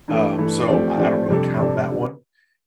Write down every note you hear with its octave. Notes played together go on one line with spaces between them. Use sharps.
G2 E3 A3
G2 E3 A3
F3 A3 C4 G4 D5
F3 A3 C4 G4 D5
F2 C3 G3 D4 A4
F2 C3 G3 D4 A4
D3 G3